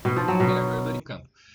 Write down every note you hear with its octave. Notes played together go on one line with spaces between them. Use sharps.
B2
F3
F#3
B2